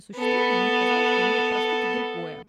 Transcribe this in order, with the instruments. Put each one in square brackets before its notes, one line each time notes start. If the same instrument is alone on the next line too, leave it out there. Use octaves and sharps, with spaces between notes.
[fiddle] B3 A4